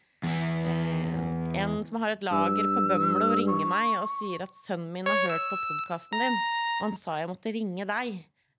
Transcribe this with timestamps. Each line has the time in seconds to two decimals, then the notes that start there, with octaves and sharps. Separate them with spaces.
0.23 E2 E3
2.32 G2 E6
3.47 C#6
5.06 C#5
5.30 E6
6.13 A#5